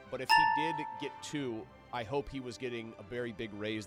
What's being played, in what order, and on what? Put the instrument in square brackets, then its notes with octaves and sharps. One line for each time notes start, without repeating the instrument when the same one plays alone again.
[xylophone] A5 A#5 A6 F7